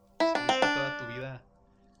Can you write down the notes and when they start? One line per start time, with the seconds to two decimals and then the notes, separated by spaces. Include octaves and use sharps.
0.20 E4
0.35 D4
0.49 C4
0.62 D4